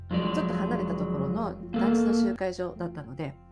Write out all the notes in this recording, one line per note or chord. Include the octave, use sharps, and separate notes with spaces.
F2 F#3 G#3 D5
A#3 A4 A#4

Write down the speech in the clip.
ちょっと離れたところの団地の集会所だったので